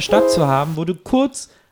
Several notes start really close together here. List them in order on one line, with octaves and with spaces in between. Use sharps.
G#4 C5 E4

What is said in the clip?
Stadt zu haben, wo du kurz